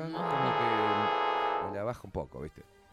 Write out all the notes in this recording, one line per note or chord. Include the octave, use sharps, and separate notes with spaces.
B1 A#2 E3 C4 G#4 A4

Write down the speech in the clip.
Hanks como que me la baja un poco, ¿viste?